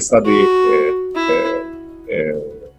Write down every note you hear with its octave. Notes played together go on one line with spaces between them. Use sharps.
F#4
E4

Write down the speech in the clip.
stati eh, eh, eh,